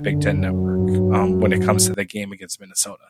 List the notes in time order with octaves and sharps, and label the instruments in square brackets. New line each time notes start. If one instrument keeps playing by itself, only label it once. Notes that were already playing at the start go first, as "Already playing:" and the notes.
Already playing: [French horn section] D3
[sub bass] F#2
[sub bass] F#2 [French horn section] F#3
[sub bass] G2
F#2
G#2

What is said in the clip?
Big Ten Network um, when it comes to the game against Minnesota.